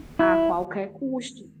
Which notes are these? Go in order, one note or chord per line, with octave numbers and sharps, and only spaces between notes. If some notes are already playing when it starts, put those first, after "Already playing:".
E4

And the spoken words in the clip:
a qualquer custo.